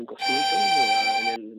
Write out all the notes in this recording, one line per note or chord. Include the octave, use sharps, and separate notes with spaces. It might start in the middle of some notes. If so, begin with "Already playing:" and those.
G5 D7